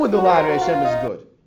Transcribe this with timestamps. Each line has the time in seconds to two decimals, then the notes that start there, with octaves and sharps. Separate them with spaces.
0.12 F#4
0.25 A#4
0.30 C5
0.36 A#4
0.48 F#4
0.61 F4
0.73 F4
0.85 D#4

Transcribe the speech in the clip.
win the lottery, Hashem is good.